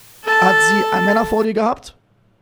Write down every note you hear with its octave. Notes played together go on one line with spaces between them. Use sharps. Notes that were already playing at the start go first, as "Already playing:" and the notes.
A4 A5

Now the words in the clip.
hat sie Männer vor dir gehabt?